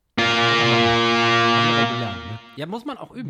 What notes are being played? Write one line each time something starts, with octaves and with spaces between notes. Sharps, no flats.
A#3 F4